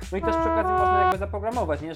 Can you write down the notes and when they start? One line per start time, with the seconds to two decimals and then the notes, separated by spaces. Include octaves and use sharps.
0.23 E4
0.64 F#4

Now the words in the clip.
No i też przy okazji można jakby zaprogramować, nie?